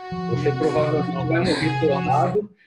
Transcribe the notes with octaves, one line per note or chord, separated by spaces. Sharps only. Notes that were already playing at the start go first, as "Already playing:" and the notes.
Already playing: F#4
F3
C3
C4
C3
F3
C3
C4
C3 G#4
F3
F#4
C3